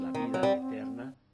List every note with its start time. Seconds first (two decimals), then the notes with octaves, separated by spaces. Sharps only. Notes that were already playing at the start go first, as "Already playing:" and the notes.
Already playing: C4
0.14 D#3
0.34 F#3
0.43 G3